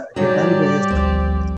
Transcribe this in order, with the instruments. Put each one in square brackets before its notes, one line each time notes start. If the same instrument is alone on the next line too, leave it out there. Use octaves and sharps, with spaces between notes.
[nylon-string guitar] G#2 F#3 [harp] G3 [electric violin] G4 D5
[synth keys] A1 D2 F3 [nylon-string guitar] C4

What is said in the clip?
que tal vez